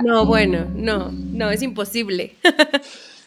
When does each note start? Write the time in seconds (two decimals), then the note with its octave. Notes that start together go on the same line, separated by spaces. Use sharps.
0.20 C#2 E3 F#3 C4 C#4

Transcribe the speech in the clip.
No, bueno, no, no, es imposible.